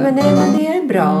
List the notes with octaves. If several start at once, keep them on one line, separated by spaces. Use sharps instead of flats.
B2 D5
G#3 B3 D#4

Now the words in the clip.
men, nej, mm. men det är bra.